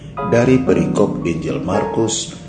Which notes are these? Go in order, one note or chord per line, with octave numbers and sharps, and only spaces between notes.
G#4 C#5 F5 B5 D#6
D#2
D#3 F#3 A3 B3 D4
C4 C#4 D#4
A4 A#4 C#5 G#5 A#5